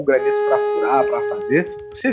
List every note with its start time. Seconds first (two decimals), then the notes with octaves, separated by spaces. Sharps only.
0.16 G#4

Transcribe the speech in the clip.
o granito para furar, para fazer, você